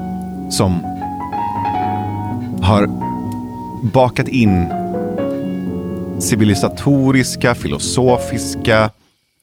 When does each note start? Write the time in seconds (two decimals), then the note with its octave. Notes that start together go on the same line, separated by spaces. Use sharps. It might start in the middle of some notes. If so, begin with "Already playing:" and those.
Already playing: D#2 F#3 F#5
0.11 F#3
0.35 C#3
0.59 D#2
0.84 F#2 F#5
1.01 G#5
1.08 C#3
1.20 B5
1.32 G#1 G#5
1.38 A#5
1.55 F#2 A#5
1.65 G#5
1.74 F#5
1.81 G#1 G#5
2.04 G#1
2.29 B2
2.53 F#3
2.77 B1
3.01 B2 A#5
3.25 B1
3.49 B2
3.74 A#1
3.97 G#2
4.22 A#1
4.45 A#1 F#5
4.70 F#3 F5
4.94 G#2 B4
5.18 C#3 C#5
5.42 F#3
5.66 F2
5.91 F#3
6.15 F2
6.38 C#3
6.52 F5
6.63 F2 D#5
6.87 F2
7.11 F1
7.35 F1
7.60 F1
7.84 F2
8.08 F3 C#5
8.31 C#3
8.56 D#2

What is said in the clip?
som har bakat in civilisatoriska, filosofiska,